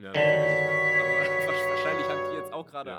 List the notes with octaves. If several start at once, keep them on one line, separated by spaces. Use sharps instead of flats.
G2 D3 D#3 F#4 C#5 B6